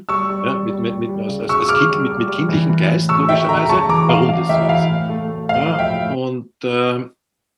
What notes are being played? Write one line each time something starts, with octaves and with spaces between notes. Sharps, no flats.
G3 C#6 E6
G3
G3
G3
G3
G3
C#3
C#3 C#6 E6
C#3 D6 F6
G3
G3
G3
E3
E3
A2
A2 C#6 E6
A2 E5 G5
A3 G5 A#5
A#5
C#3 A5 C#6
E3 A#5 D6
C#3 F5
C#3 F5
E3 E5 G5
E5
E3 F5
A2
A3
A3
A2 F5
F3
E5 G5
A2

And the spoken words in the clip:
ja, mit, mit, mit, als, als Kind mit, mit kindlichem Geist, logischerweise, warum das so ist. Ja, und äh,